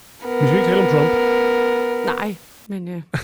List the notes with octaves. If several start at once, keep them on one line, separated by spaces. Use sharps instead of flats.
B3 A#4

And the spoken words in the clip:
vi skal ikke tale om Trump. Nej, men øh,